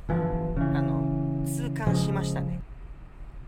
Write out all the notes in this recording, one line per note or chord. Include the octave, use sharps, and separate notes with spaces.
G1 E3 F3
C#3 E3
C#3 F3 G#3